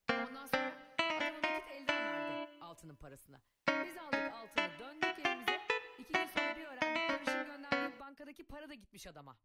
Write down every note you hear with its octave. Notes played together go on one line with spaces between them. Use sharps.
A#3 C4
C4 D4
E4
D#4
D4 E4
D#4 F4
D4 E4
C#4 D#4
C#4 D#4
D4 E4
E4 F#4
F4 G4
F#4 G#4
A4 B4
E4 F#4
D4 E4
D#4
E4
C#4 D#4
C4 D4
B3 C#4